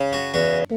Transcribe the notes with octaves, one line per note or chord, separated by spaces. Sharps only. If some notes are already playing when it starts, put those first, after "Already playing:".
Already playing: C#3
F#4
E2 F#4